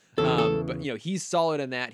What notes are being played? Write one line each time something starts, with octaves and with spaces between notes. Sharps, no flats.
E2 C#3 E3 A4
A4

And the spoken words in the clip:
Um, but you know he's solid in that.